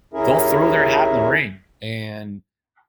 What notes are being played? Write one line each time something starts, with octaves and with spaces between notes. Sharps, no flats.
D#2 C#4 E4 G#4 A#4 E5